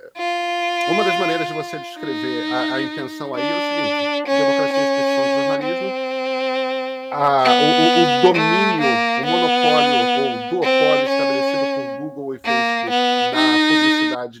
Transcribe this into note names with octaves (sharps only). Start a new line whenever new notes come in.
F4
D#4
D4
C#4
C#4
C4
B3
A3
A#3
B3
C4
C#4
A#3
B3
D#4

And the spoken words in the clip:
uma das maneiras de você descrever a, a intenção aí é o seguinte: democracias precisam de jornalismo, a, o, o, domínio, o monopólio ou duopólio estabelecido por Google e Facebook na publicidade